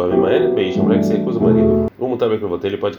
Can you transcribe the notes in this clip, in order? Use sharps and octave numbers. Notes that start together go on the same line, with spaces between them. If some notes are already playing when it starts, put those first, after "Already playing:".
F#3 B3 E4 G4
G2 E3 A3 D4 F#4
E2 B2 A3